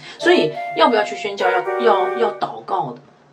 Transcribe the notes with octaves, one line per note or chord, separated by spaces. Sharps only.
D5 E5 A5
F5
A#4 B4 C#5 A#5
F#4 G4 D5 F#5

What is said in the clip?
所以要不要去宣教，要要要祷告的。